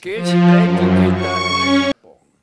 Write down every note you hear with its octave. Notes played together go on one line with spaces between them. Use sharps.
F3
F#2
C#6
C#4